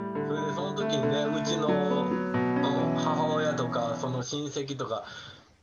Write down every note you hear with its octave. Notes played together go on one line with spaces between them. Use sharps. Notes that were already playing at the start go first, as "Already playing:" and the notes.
Already playing: A2 G3
D3
G3
D3
A3
D3
A3
D3
F#3
B3
F#3
B2
C#4
E3